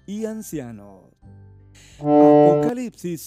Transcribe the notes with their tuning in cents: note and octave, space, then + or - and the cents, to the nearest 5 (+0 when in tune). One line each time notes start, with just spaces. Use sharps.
D3 +15